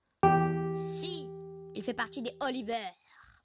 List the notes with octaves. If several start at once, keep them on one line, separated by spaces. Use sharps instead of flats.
E2 G4